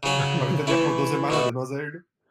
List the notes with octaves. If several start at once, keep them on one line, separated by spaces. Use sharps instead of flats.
C#3 F#3 C#4 F#4
E3 A3 E4
B2 A3 F#4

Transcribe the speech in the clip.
Ahorita llevamos dos semanas de no hacerlo.